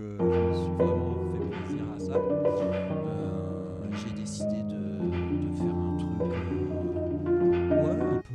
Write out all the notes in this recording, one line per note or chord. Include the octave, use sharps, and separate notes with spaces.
F2 A#4
D#3
F2 B4
D#3 F#4
F#2 G#4
D3
F#2 A#4
B4
D3 D5
B4
F#2 D5
D#3
F#2
D#3
G#2
D#3
G#2 D#5
D#3
F2
D3
F2
D3
F2 B4
D3 F#4
D#4
F2 F4
D#4
D3 D#4
F4
F2 F4
D3 D#4
F#4